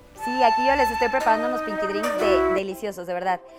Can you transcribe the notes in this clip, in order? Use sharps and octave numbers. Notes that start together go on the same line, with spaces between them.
A5
D#4 D#5
D5
E4 F#4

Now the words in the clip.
Sí, aquí yo les estoy preparando unos Pinky Drinks de deliciosos, de verdad.